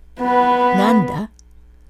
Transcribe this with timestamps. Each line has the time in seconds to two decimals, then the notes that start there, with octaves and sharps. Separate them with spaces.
0.20 B3 B4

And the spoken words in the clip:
なんだ？